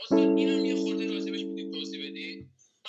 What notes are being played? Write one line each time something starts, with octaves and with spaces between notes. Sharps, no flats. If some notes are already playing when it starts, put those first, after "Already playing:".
G3 C#4 E4 A4